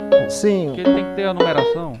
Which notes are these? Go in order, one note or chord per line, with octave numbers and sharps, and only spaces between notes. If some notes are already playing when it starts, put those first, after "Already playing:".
Already playing: G#3 C#4
C#5
F#3 C#4
B4
A#4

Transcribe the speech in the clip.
Sim, Porque tem que ter a numeração.